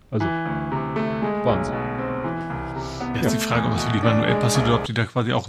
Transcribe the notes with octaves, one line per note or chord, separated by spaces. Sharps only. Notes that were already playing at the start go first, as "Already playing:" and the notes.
E3
D2
C3
A3
G#3
B1
B2
C4
E3
C2
C3
B3
A3
E2
B2
D4
G#3
C2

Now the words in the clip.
also Wahnsinn. Ja, ist die Frage, ob das wirklich manuell passiert oder ob die da quasi auch